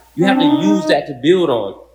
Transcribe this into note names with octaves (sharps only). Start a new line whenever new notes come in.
C4
D4
D#4
D#4